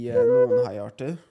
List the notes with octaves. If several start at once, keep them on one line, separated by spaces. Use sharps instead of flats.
B4
A#4
B4
B4